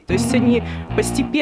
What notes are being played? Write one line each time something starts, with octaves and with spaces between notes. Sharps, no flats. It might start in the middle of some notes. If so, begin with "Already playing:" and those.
E2 B2 A#3
G2 B2 A#3 C4
E2
A#1